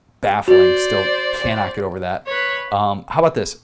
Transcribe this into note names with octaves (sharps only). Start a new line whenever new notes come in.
F#4 C5 D5
B4 C#5